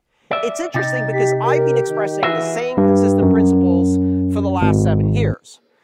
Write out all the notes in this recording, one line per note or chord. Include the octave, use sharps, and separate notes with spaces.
D5 E5
C3 D#4 A6
G4 B6
G4 A#4
D#3
E3 F#4 G#4 E5
G2
F#2
G#1